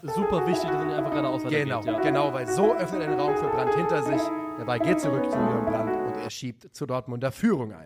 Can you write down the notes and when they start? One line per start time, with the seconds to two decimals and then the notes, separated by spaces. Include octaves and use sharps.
0.08 A4
0.22 G#4
0.38 F#4
0.52 E4
0.68 F#4
0.82 F#4
0.98 E4
1.12 D#4
1.88 E4
1.98 F#4
2.07 E4
2.48 F#4
2.63 E4
2.92 D#4
3.07 F#4
3.28 G#4
3.47 A4
3.67 G#4
3.82 A4
4.06 D#4
4.12 E4
4.80 E4
4.88 D#4
5.03 C#4
5.17 B3
5.33 A3
5.39 G#3
5.48 A3
5.67 E4
5.87 F#4